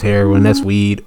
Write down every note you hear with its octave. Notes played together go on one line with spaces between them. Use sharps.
D#4
C#4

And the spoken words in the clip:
heroin. That's weed.